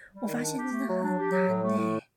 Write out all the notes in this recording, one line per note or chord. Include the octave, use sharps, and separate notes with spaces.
G3
D#3
D4
G4
A3
F#3
D4
G4
F#3
A2
A3
A2